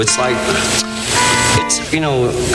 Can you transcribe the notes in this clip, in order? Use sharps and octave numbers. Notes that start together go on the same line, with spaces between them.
A3 F4
A#3 D4 B4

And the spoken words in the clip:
It's like it's you know,